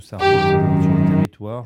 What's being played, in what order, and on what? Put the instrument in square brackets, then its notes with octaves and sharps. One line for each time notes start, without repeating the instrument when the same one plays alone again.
[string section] G#1 F#2 D#3 G4